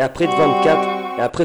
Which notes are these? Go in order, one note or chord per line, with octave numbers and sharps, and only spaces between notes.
G3 C4 F#4 C#6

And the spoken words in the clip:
après de 24. Et après